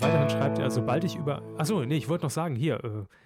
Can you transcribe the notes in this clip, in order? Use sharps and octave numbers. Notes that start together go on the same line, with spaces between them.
A2 E3